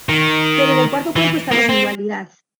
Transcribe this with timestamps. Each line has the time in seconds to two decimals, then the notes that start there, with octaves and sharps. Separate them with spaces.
0.09 D#3
1.16 E3
1.52 A#3
1.69 C4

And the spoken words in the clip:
Pero en el cuarto cuerpo estamos en dualidad.